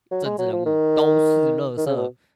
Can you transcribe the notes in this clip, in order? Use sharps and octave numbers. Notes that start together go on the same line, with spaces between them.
F#3
G#3
F#3
F3
D#3
D#3
C#3
B2